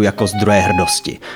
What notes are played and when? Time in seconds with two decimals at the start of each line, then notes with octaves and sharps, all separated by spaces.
0.17 D#5
0.32 F#5
0.48 G#5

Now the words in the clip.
jako zdroje hrdosti,